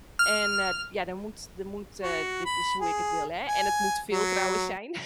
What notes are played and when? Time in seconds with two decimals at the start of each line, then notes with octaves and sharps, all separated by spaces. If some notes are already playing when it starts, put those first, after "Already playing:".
0.19 F6
2.02 F#4
2.45 B5
2.81 G#4
3.48 G#5
4.11 F#3